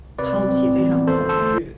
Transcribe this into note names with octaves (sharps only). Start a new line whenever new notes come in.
C3 B4 D5
F#3
C4
A2
E3
B3
E2 A4 C5
D3
A4 C5
A3